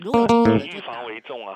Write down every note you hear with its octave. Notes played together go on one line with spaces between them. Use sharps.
A#3
A#3
A2